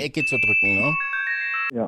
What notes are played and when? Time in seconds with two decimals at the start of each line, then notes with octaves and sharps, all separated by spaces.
0.20 E7
0.32 D7
0.48 E7
0.65 C#7
0.83 C#6
1.00 G#6
1.13 G6
1.27 A#6
1.41 C7
1.54 E6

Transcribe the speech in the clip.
Ecke zu drücken, ne? Ja.